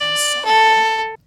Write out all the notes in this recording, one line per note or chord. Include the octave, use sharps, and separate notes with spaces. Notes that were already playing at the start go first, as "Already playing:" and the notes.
Already playing: D5
A4